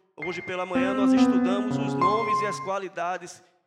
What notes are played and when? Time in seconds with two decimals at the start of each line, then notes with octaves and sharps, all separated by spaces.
0.22 C7
0.75 C4
1.17 B3
1.70 C#3
2.01 C6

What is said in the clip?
hoje pela manhã, nós estudamos os nomes e as qualidades